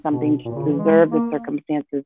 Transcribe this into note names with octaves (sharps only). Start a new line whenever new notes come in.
B2
A#2
C#3
E3
G#3
A#3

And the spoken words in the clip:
something to deserve the circumstances.